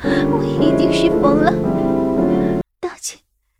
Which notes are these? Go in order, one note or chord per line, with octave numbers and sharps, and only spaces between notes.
D3 G3 A#3 C#4 F4
F3 G#3 C#4 E4
D3 F3 A3
G3 C4 E4 G#4
D3 F#3 A3 C#4 F4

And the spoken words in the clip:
我一定是疯了。大姐，